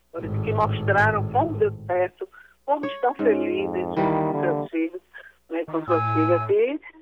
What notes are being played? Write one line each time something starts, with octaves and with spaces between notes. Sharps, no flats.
G#1 A2
C#5
G#2 C#4
F2
D#3 E3 G3 A#3
D3
D#3
A2 G#5 E6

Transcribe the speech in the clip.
e que mostraram como deu certo, como estão felizes junto com seus filhos, né, com suas filhas. E